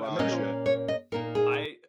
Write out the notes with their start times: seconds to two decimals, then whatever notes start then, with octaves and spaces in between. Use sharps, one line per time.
0.19 A#2 A#3 C#4 D#5
0.66 C#5
0.88 D#5
1.12 A#2 A#3 D#4 A#4
1.35 G#4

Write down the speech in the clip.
wild never- shit. I